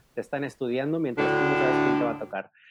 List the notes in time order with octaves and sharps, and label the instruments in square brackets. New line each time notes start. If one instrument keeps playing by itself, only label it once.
[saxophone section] D2 A2 D3 D4